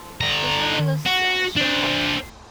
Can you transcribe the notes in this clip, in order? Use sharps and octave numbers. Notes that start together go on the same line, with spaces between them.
D3 A#5
F#4
D4 C5